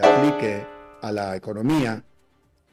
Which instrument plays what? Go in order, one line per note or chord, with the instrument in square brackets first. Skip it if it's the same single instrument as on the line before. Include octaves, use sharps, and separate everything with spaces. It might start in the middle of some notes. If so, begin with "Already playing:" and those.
[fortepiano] D4 G#4 C5 D5 E5 F#5